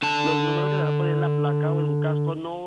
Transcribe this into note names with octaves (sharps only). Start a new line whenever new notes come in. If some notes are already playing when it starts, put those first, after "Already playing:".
D3 A5